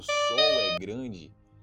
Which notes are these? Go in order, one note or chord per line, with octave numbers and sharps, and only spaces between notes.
D5
D#5